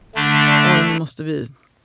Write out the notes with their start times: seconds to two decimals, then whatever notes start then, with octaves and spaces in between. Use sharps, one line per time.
0.15 D3 A3 D4
0.46 D5